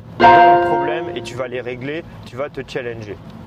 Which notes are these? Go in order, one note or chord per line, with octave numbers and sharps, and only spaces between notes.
F4 C5 F5 A#5